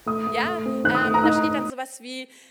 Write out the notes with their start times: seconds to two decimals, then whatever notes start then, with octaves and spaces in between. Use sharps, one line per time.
0.06 A3 D#6
0.27 A3
0.45 A3
0.65 C4
0.84 D#3 F#6
0.95 D#6
1.04 A3
1.14 A#5
1.23 D#4 D#6
1.43 D#4